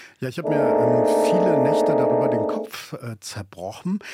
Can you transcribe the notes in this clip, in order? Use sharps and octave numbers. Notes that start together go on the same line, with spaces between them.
A3 A#3 C4 D4 D#4 G#4